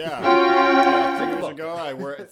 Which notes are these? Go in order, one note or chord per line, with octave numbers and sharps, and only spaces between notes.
C#4 F4 F#4 G5